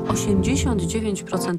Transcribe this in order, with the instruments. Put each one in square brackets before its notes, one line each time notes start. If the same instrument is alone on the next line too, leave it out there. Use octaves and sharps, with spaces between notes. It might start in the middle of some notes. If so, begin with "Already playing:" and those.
Already playing: [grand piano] C3 F3 A3
[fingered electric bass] A#2
G2
F2
E2
F2
E2
[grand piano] C3 F3 A#3